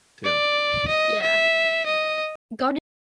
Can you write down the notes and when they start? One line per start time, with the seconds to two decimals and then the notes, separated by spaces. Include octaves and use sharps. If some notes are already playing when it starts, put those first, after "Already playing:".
0.24 D5
0.88 D#5
1.22 E5
1.86 D#5